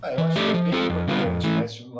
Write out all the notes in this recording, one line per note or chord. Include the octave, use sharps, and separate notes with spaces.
E3
A3 D4 G4
F3
C4 F4 A4
F2
D3 G3 B3 F4
F2
E3 A3